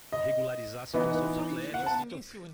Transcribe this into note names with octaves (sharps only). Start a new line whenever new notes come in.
D#5
E3 B3 D#4
F#5
A5